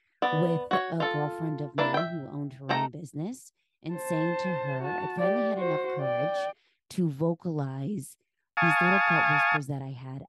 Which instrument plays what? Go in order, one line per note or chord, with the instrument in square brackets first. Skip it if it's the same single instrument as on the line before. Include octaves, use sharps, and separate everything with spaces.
[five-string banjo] B3 D5
F#4 C#5
F4 A4
A#3 D4 E4
E5 G5
D#3 A3 G5 A#5
[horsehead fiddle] C5 A5
F#4 A5
G4 D5
F#4 C5
D5 G5
[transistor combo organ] F5 G#5 A5 C#6 D#6